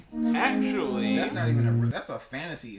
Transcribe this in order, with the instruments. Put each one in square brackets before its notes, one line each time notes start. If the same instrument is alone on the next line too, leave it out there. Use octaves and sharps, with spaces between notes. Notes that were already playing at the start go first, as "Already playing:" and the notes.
[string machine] A#3 D#4
G#3 C4
G#3 C4
A#2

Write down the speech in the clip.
Actually, That's not even a. That's a fantasy.